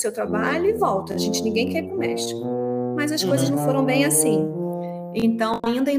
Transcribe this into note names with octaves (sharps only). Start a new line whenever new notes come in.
F2
E2
F2
F#2
A#2
B2
C3
D3
D3
D#3
F3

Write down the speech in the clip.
seu trabalho e volta. A gente ninguém quer ir para o México. Mas as uhum. coisas não foram bem assim. Então, ainda em